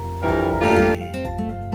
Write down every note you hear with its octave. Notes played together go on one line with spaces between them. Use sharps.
G2 E3 F3 G3 A#4
A3 A#3 D4 F4 G4 A#4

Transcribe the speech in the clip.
Eh,